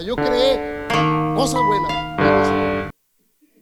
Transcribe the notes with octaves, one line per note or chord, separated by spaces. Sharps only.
D3
D#3 A#3
B5
F5
G2 D3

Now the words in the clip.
Yo creé cosas buenas, me dijo el Señor.